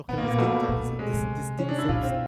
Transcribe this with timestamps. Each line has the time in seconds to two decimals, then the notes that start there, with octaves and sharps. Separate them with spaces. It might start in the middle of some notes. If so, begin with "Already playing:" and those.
0.08 B2 B3
0.18 A#3
0.23 A#2
0.29 A#3
0.38 B2 A3
0.69 B2
0.99 G#3
1.13 C3
1.59 C#4
1.69 D4
1.78 E4
1.89 B2 F4
2.03 C4